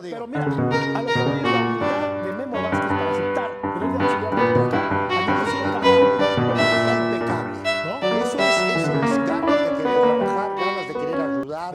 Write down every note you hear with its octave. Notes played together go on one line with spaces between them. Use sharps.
D3
C#3
B2
C#3 A#4
A#4
B2
C#3
A#2 F#4
G2 D4
F#2 C#4
G2
G2 B3
G2
F#2
G2 B3
G2
A#2 B3
B2
G2 E4
G2
F#4
G2
G2 A#4
G2
F#2 B4
G2
G2 D5
B2
A#2
G2 E5
A#2
A#2
G2
E5
F#3 D5
A#3
B3
G3 E5
F#3
E3
D3
C#3
A#3
C#4
E4
E4
D4 D5
C#4
B3 B4
B3
A#3
G3
F#4
B3
C#4